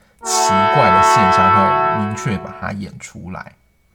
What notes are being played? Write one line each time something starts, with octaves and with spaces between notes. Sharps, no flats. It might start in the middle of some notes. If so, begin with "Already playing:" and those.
A3 E4 F#4 A4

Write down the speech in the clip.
奇怪的现象，他有明确把它演出来。